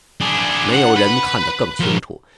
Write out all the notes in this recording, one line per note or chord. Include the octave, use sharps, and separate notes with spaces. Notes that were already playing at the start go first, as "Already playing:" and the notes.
D4 G#4
F#5
B4
F3 A#4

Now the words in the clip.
没有人看得更清楚，